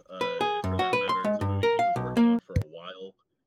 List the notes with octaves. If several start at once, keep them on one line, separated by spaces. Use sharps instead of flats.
B4
G#4
F#2
F#4
B4
C6
G#3
G2
A#4
F5
B1
A#3